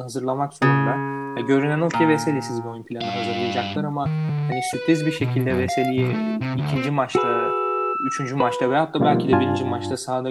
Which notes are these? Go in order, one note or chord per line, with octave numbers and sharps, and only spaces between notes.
C#3
A#2
G2 F5
D#3
D3
F#5
B4
B2
F#2
F5
B1
A3
C3
D2
C4
F#4 G#4 B4 E6
B4
B2 F3 G3 A#3 D#4 F4
G2 D4 F4 G#5 A5